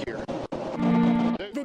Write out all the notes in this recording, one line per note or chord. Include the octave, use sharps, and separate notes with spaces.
D3 F3 A#3 D4